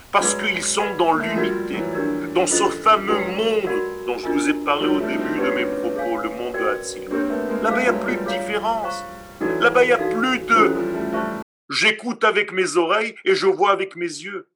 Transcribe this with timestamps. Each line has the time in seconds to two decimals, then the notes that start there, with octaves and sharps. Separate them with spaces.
0.21 F#3 G#3 G#4 B4 D5 F#5 B5
0.78 B4 D5 F#5 B5
1.12 A#3
1.20 A3
1.28 G#3
1.36 F3 G3 F#4 A#4 D5 F#5 B5
1.74 E3 F#3
1.93 D4 G4 A#4 D5
2.51 C#4 F4 A4 C5 D#5
3.08 F#3 G#3 G4 B4 D5 G5
3.66 F#4 A#4 D5 F#5 B5
4.23 D4 F4 A#4 D#5 G#5
4.80 F3 G3 F#4 A#4 C#5
4.99 G3 A3
5.13 D#4
5.19 C4 D4
5.38 B3 C#4 G4 B4 D5
5.96 G#4 C#5 F5 G#5
6.54 F#4 A#4 D5 G5
7.11 A#3 C4 D4 G4 A#4 C#5
7.30 A3 B3
7.49 G#3 A#3
7.68 G3 A3 G#4 C5 F5
7.87 F#3 G#3
8.06 F3 G3
8.26 G#4 C#5 F5 A#5
8.83 C5 F5 A#5 C#6
9.41 E3 F#3 D#4 F#4 A4 D5
9.98 D#4 F#4 A4 D5 F5
10.52 F3
10.56 E3 F#3 C#4 F4 A4 C5
10.75 F3 G3
10.94 G3 A3
11.13 G3 A3 C5 E5 A5 C#6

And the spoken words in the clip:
parce qu'ils sont dans l'unité, dans ce fameux monde dont je vous ai parlé au début de mes propos, le monde de Hatzilut. Là-bas, il n'y a plus de différence. Là-bas, il n'y a plus de j'écoute avec mes oreilles et je vois avec mes yeux.